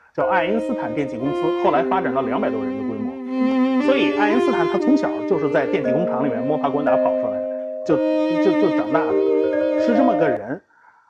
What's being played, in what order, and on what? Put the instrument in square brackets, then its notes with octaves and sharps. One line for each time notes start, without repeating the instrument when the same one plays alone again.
[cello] D#4 [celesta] C5
[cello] F4
[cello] C4 [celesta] G4
[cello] C4
[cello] D4 [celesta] G4
[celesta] G#4
G#4
[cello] F4 [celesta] G4
[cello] D#4
[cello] D4 [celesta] G#4
[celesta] A#4
C5
[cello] A#3 [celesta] C5 D#5
[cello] C4
[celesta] C5 D#5
[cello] D#4 [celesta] C5
[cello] D#4 [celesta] A#4
[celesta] G4
A#4
C5
D5
C5
C5 D#5
D5 F5
C5 D#5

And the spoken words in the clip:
叫爱因斯坦电器公司。后来发展到两百多人的规模。所以，爱因斯坦他从小就是在电器工厂里面摸爬滚打跑出来的，就就就长大的，是这么个人。